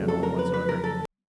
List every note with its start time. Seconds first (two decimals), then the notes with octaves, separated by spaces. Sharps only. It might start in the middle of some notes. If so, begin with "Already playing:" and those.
Already playing: F2 C#3 F#3 A3
0.08 A4
0.23 A#4
0.39 B4
0.54 B4
0.69 A#4
0.84 A4